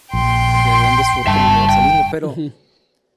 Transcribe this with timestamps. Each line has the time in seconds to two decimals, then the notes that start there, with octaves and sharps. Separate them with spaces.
0.13 A#1 G5 C6
1.27 F#1 G2 E5 A5
1.69 G5